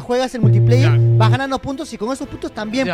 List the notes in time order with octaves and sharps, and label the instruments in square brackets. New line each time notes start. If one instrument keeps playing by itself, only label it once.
[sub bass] A#2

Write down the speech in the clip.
juegas el multiplayer Ya. vas ganando puntos y con esos puntos también Ya.